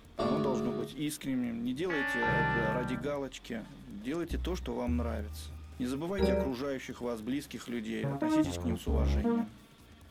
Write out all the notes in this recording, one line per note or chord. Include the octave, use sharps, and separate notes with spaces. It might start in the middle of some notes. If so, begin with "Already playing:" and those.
D2 G#2 G#3 D4 C#6
C#4 D4
C2 D#3 F#3 G3 A5
B1
D#2
D2 F#3 G3 G#4 A#4 D5
C#3
D#4
F2
C#2
A#3